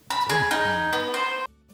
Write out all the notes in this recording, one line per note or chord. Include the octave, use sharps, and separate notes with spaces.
B5
G#4
D#4
B3
C5